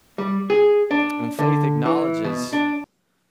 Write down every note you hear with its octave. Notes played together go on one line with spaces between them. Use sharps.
G3
G#4
D4
D3
E3
B2
D4